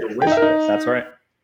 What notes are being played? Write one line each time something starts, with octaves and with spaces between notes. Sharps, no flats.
G5
D#4
E5
A#4
D#4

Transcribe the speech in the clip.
your wish list. That's right.